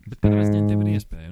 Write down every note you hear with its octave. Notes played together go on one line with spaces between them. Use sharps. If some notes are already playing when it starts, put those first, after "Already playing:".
G#2